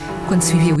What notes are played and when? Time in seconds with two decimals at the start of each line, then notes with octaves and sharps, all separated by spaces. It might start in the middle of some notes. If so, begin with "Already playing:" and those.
Already playing: D3 E3
0.08 G2 G3
0.24 F#2 F#3
0.39 F#2 E3 F#3